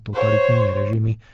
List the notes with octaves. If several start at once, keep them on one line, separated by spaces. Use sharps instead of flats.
C5 C#5